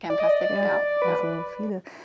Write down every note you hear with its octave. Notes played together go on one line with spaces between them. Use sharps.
D5
D#5
D5
D5
B4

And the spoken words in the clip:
Kein Plastik, ja. ja. Also viele.